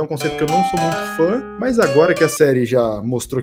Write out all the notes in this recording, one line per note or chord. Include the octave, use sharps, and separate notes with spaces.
D3
C4
E4
G#3
C#5
D5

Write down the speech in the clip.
um conceito que eu não sou muito fã, mas agora que a série já mostrou